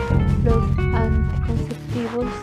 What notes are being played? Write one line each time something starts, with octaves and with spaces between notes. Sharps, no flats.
F1 C#2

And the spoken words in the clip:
los anticonceptivos,